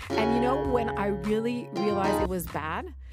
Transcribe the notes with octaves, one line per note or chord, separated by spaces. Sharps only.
C#3 C#4 F#4 G#5
F4 G5
D#4 G#4 A5 B5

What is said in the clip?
And you know when I really realized it was bad,